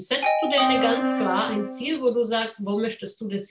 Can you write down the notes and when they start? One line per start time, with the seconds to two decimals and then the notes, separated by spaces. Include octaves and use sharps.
0.23 D#5 G5 G#5
0.58 C4 D5 G5 D#6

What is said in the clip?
Setzt du dir eine ganz klar ein Ziel, wo du sagst, wo möchtest du das